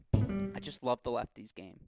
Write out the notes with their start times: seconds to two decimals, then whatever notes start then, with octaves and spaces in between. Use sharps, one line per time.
0.13 G#2
0.21 B3
0.29 G3